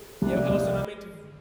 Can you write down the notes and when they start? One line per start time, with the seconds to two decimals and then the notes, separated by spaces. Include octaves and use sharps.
0.22 C2 D4
0.36 C2 A#3
0.50 C2 D#4
0.64 G4